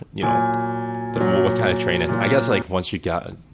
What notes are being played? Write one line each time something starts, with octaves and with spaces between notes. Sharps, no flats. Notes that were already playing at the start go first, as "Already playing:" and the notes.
A#2 F#3 G#5
A#2 F#3
A#2 F#3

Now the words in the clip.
You know, th- well, what kind of training? I guess like once you got